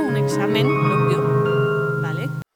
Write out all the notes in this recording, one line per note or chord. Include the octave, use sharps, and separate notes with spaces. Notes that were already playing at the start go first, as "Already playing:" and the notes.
Already playing: G#3 D#4 G#6
C#3
G#3 D#4
C3
C#6 D#6
G#3
D#3 D#6
C3
D#3 G#3
C3 F6